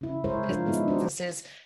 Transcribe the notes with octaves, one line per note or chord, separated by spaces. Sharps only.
C#3 E4
G#3 E4 G#4 A#4 C5 C#5
F3 D4 F4 A#4
D#3 G#3 B3 D#4 E4
D4 F#4 C5